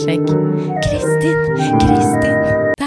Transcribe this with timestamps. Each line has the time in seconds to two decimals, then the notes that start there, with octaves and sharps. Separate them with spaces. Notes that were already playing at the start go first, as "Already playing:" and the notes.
Already playing: D3 A4
0.11 D#3
0.24 D#3
0.29 F#3
0.48 F#3
0.69 F#5
0.77 D#5
0.86 D5
0.95 C5
1.03 D#3 A#4
1.48 C3
1.58 D3 G5
1.67 A#2
1.73 A2
1.86 G2 F#5
2.00 A2
2.13 D#5